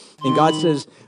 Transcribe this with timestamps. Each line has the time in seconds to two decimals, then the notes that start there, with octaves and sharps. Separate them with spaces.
0.21 D#3 C6
0.45 B5